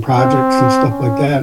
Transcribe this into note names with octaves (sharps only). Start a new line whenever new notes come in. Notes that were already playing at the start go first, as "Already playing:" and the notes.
C4
C#4